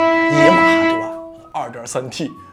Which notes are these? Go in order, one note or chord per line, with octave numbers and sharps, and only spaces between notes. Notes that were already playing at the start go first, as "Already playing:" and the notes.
Already playing: E4
E4